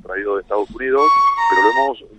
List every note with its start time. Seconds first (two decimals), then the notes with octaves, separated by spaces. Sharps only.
0.99 C#6
1.39 A#5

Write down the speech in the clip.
traído de Estados Unidos, pero lo hemos